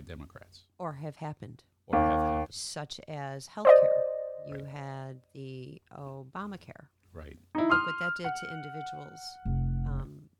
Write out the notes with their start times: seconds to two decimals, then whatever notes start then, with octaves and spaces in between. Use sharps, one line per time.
1.93 D#2
3.65 C5 D5 D#5
7.55 D#4 E4
7.70 C6 D#6 F6
8.24 F#5
9.45 F1